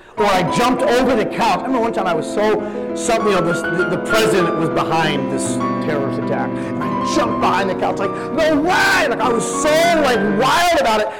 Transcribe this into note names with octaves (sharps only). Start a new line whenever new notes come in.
A3 A#5
C4
E4 B5
F3
A3 B5
C4
E4
F3
A3
C4
E4
F3
A3
C4
E4
F3
G#3
B3
E4
F3
G#3 C#6
B3 E6
E4 F6
F3 F#6
G#3 F6
B3
E4 F6
F3
G#3 D6
B3
E4
F3
G3
C4
E4
B2
G3 C#6
C4
E4
B2
G3
C4
E4
B2
G3 C6
B5
C4 C6
E4
B2 C6
F#3 B5
A#3
C#4
D#3
F#3 D6
A#3
C#4
D#3
F#3
A#3
C#4
D#3
F#3 D6
A#3
C#4 C#6
D#3
G3 F#6
A#3
D3 G6
D3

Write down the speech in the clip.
or I jumped over the couch. I remember one time I was so something. You know, this, the, the president was behind this terrorist attack. And I jumped behind the couch like, no way! Like I was so like wild about it.